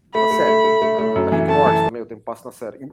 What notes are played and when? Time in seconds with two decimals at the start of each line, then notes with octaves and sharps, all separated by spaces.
0.14 A3 B5
0.31 A3
0.47 A3
0.64 A3
0.82 A3
0.99 A3
1.16 F#2
1.32 E3
1.49 A3 A5
1.66 E3